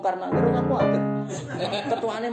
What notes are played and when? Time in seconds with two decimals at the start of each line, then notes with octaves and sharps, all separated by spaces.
0.32 F2 D3 G#3
0.80 C#3 G#3 D5